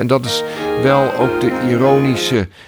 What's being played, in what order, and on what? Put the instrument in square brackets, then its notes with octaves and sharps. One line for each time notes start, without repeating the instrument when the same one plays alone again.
[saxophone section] D#3 A#3 D#4 A#4
D#2 D#3 A#3 G#4
G#3 C4 G#4 C5
D#2 D#3 G#3 F4 A#4
G#2 D#3 C4
D#2 D#3 G#3 F4 G#4
F3 G#3 F4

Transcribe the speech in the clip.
En dat is wel ook de ironische.